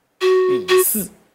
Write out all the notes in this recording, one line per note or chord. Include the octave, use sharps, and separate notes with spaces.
F#4
F#4